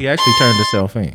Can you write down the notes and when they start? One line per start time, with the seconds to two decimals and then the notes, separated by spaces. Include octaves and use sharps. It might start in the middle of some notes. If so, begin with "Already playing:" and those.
0.19 C6 A6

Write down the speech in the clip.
He actually turned himself in.